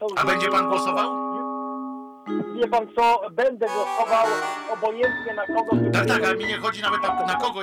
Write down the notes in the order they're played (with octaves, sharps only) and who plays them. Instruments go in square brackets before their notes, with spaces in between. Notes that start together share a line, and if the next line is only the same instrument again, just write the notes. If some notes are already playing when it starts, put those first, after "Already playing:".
[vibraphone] C4 G#4 D5 G#5 C#6 D#6
G#3 D#4 F4 G#4
[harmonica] B3 C#5 G#5
G4
G#3 E4 E5
D#3 F#4 A#4
D4 G4
[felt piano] A6
E4
A#2
A4
B6
C#6
F#5
G#5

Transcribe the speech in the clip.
A będzie pan głosował? Wie pan co, będę głosował obojętnie na kogo tylko Tak, tak, ale mi nie chodzi nawet Tak, o, na tak. kogo.